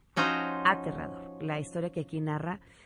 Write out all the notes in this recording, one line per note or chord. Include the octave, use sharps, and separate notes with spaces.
F3 C#4 D#4 F#4 C5 A#5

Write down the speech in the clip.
aterrador. La historia que aquí narra